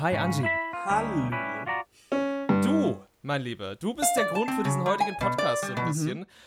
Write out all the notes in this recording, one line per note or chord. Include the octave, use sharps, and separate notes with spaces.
G#2 C#3 C#4
E4 E5 B5
F4
D2 G3 C#4 D#4 E4 G4
G3 C#4 E4 B4
F4 F#4 D5 A#5
C#4
G2
F5
D5
A5
C4
C#3
G3
G#5
B2
D5
G3
B2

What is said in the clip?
Hi Anjin. Hallöle. Du, mein Lieber, du bist der Grund für diesen heutigen Podcast so ein bisschen mhm.